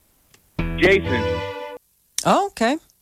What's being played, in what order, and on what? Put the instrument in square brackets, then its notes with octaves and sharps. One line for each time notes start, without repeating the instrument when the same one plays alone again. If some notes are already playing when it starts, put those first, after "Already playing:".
[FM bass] D1 [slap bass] E2 E3
[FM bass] G2 [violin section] D4 B4